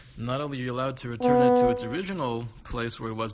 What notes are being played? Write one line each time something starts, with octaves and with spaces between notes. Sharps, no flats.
B3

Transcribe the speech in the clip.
not only are you allowed to return it to its original place where it was